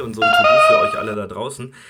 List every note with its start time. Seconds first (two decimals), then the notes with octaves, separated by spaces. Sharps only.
0.22 F5
0.33 F5
0.44 D#5